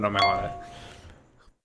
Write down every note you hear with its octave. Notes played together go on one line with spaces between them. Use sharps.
F5 C#6